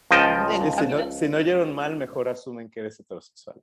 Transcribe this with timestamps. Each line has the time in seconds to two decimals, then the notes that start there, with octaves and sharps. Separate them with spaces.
0.11 C#2 F3 D#5 G5 A5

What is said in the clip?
Sí, si, no, si no oyeron mal, mejor asumen que eres heterosexual.